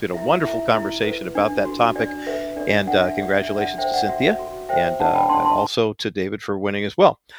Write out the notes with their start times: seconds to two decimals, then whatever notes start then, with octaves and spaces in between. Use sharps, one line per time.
0.14 E4 E5
0.44 E4 E5
0.74 E4
1.05 B4
1.35 D4
1.65 F#4
1.95 D4 D5
2.27 B4 E5
2.56 D4 D5
2.72 D5
2.87 D4 D5 F#5
3.02 E5
3.17 G4 D5
3.33 D5
3.37 E5
3.47 D4
3.58 D5 F#5
3.78 C5 E5 G5
3.94 D5 F#5
4.09 F#4 E5
4.24 E5
4.39 F#4
4.69 C5 E5 G5
4.99 D4 F#5 A5
5.14 G5 B5
5.29 D4 A5 C6
5.45 A5 C6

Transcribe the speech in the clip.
We had a wonderful conversation about that topic. And uh, congratulations to Cynthia and uh, also to David for winning as well.